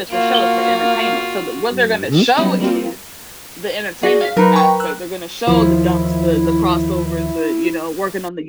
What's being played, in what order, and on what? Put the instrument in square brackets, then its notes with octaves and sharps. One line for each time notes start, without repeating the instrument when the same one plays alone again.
[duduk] A#3 [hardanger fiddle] F4 F#4
[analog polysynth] F#3 G3 B3 C#4 D#4
G3 A#3 C4 F4
[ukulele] F#4 [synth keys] G#4 D5 A#6
[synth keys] F5 B6
[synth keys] F#3 D#4 [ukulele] A#4 B4
[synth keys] G5 A#5 C#6
E6 F#6
[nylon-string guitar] D#2 F3 C5 [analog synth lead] E4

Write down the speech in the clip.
It's for show. It's for entertainment. So the, what they're going to mm-hmm. show is the entertainment aspect. They're going to show the dunks, the the crossovers, the you know working on the